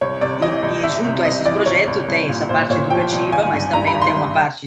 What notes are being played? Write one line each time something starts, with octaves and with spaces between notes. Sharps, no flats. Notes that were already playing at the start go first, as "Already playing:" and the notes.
C2 C#5
C3 D5
E3 D#5
C2
C2 E5
C3
C2 D#5
E3 D5
C2 C#5
C2
C2
A#2
A#2 C5
A#2 C#5
F3 G5
C2
G#1 G#5
G2
G2 A#5
B5
G#1
C6
G2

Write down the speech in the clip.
E, e, junto a esses projetos tem essa parte educativa, mas também tem uma parte